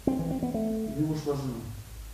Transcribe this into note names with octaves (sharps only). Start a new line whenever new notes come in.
C4
E3
C4
B3
A3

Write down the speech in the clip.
и ему ушла жена.